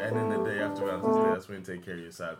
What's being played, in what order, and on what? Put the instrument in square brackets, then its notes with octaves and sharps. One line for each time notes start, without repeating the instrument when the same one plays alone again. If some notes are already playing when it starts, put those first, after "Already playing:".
Already playing: [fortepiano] D4 B4
[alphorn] A3 [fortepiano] B3
[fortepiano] G4
D4
B4
[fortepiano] B2 [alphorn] A3